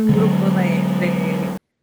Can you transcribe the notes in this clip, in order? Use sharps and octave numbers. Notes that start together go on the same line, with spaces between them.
D3 F#3 G#3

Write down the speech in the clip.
un grupo de,